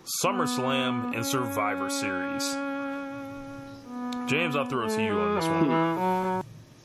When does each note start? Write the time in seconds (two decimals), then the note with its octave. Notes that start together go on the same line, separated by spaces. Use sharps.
0.25 B3
1.15 C#4
3.88 B3
4.79 A3
5.09 G#3
5.39 E3
5.69 E3
6.00 F#3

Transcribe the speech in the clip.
SummerSlam, and Survivor Series. James, I'll throw it to you on this one.